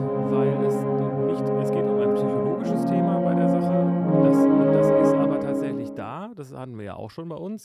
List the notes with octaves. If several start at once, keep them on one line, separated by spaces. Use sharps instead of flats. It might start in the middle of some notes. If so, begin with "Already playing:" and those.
Already playing: C#3 G#3 C4
C#3 G#3 C4
F3 A#3 C#4
D#3 G#3 C#4